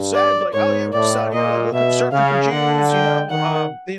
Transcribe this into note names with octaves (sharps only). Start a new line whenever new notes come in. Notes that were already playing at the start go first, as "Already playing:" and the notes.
Already playing: G2
D5
G#2 C#5
A2 D5
A#2 D#5
B2 E5
C#3 F5
D3 F#5
G5
D#3 F#5